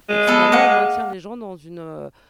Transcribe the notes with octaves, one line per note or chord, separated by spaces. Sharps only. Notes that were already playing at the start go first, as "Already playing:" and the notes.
G#3
B3 A4
A#3 F#5